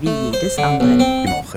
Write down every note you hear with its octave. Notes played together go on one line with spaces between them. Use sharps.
A3
C5
D3
B1
C4
F#5